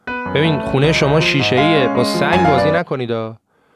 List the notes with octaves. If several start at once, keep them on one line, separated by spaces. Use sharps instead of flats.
B3 B4
F#2
A3
C#4
C#2
C#2
F3
G#2
G#3 F5
C#4
G#3
F3
F#2 G#5
F5
B3
D5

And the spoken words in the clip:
ببین خونه شما شیشه با سنگ بازی نکنید